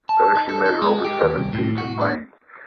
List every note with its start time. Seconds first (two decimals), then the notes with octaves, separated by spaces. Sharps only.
0.09 A5
0.36 D#4
0.49 A4
0.66 D#4
0.82 G#3
1.05 G4
1.23 D#2
1.38 C2
1.53 A2
1.78 F#4
2.01 D4